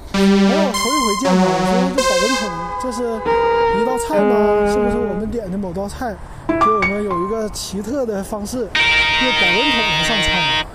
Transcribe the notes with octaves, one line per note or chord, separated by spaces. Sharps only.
G3
C6
F#3
C5
A#4
G#3
E4
D6
C#7
C6
D#4 A#4